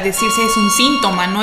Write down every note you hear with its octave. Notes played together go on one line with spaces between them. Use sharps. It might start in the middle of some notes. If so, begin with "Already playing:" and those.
C#6 F6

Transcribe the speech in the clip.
decirse es un síntoma, ¿no?